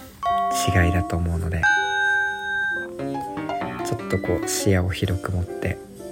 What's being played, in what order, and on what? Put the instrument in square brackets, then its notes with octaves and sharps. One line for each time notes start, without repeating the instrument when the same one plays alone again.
[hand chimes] F5 C#6
[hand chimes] G#5 F#6 [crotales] G6
[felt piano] C#3
G#5
D#3
F5
B1
F4
G3
B6
A2
F#4
C#4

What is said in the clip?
違いだと思うのでちょっとこう視野を広く持って